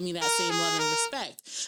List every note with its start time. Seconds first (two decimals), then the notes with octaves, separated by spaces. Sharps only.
0.22 A#4
0.50 G#4
0.79 A#4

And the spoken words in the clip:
me that same love and respect.